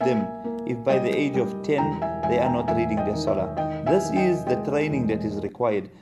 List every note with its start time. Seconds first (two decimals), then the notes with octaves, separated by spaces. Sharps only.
0.01 A#3 E5 G#5
0.44 A#3
0.89 G3 D#5 G5
1.34 G3
1.78 E1 G5 A#5
2.02 E5 G#5
2.23 E1 E5 G#5
2.45 G5 A#5
2.68 E1 E5 G#5
2.97 D#5 G5
3.13 D#3
3.27 C#5 E5
3.57 D#3 D#5 G5
3.86 E5 G#5
4.02 D#3
4.16 D#5 G5
4.47 G#3 D#5 G5
4.91 E1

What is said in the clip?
them if by the age of 10 they are not reading their salah. This is the training that is required